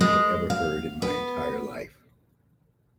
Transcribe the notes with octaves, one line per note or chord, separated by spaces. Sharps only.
G#3
F5
B3